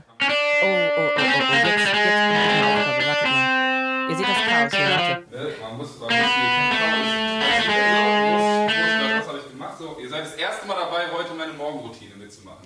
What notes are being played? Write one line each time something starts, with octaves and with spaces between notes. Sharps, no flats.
C#4
D4
C4
C#4
C4
A#3
G#3
G#3
G3
G#3
B3
C4
C#4
D4
D4
C4
B3
A3
A#3
G3
F#3
F3
A#3
B3
A3
B3
A#3
A3
G#3
A3